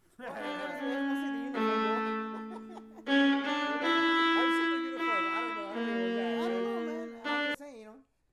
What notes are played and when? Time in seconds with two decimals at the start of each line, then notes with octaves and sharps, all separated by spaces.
0.39 D4
0.77 C#4
1.54 A3
3.06 C#4
3.44 D4
3.82 E4
4.97 E4
5.72 A#3
7.24 D4